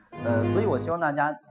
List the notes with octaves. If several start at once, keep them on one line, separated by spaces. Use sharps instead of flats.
G#1 G#2 D#3 G#3 B3 F4
F4